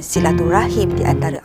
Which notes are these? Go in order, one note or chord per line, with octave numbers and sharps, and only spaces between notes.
F1 F3
D#2
F1
F1
F1
C#3